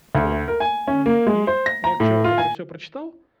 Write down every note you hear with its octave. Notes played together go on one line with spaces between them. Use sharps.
D2
A#4
G#5
C#4
A#3
G#3
C5
A#6
A#5
A2
F4
G#5